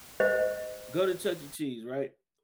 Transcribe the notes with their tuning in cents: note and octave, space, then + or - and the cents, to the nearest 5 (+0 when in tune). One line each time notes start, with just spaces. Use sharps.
C5 -30 D#5 +0